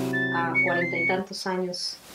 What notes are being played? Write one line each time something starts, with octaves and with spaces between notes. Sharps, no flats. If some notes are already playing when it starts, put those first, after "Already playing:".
Already playing: C3 F#3 C4 E4
A6
C#7
A6
C7
C#7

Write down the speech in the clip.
a cuarenta y tantos años